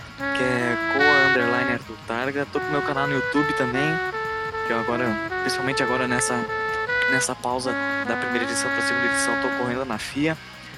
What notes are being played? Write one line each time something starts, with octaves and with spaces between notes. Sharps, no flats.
C#4
E4
F#4
C#4
F#4
B4
A4
F#4
A4
A4
E4
F#4
A4
A4
A4
B4
C#4
B3
C#4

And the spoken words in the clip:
que é Coa Underline Arthur Targa. Tô com o meu canal no YouTube também, que eu agora, principalmente agora nessa, nessa pausa da primeira edição para a segunda edição, tô correndo na FIA.